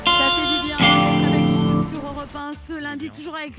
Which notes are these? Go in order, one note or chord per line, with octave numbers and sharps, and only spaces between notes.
F4
F2 A2 D3 G4 F5